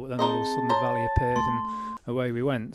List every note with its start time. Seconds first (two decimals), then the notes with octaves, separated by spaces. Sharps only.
0.19 C4 D#4 G#4 C5 D#5 A5
0.69 C5 C#5 A#5
1.36 A3 C6